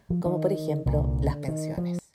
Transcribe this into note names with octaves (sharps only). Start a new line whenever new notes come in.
F3
D#3
C2 A#2 D3
D#3
F3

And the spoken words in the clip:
como por ejemplo las pensiones.